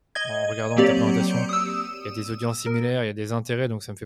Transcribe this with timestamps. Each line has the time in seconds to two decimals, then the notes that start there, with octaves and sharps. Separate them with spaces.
0.15 D#5 G#6
0.76 F#3 A#3 C4 G4 C#5 D5
1.49 D#6 E6
2.66 A#4